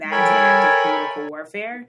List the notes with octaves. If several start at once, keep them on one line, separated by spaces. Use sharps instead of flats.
A4 A#4 C#5 G5 G#5 B5